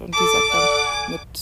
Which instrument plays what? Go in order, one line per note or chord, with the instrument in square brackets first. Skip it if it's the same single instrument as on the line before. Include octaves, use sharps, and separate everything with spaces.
[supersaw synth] A4 A5 [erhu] D6
[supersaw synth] A4 D5 F#5
G#5